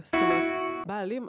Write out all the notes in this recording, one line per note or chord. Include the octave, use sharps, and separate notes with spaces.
E4 F#4
E4